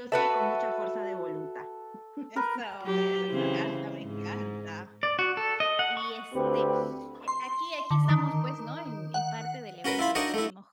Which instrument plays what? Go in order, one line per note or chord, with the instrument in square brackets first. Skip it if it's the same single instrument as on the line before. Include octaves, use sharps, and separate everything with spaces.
[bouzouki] F#4 B4 E5 [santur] A4
[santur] A#4 B4
[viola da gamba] F#3 G4
C#3 E3 C4
G#2
[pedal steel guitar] D5
F#4
A4
D#5
F#5
C#6
[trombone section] D2 C4 G4 B4
[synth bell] C6
D3
D#3
F#5
[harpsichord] C#4 F#4 A#4 B4
E4 F4 B5
D4 D#4 F#4 A#4 C#5 D#5
A3 E4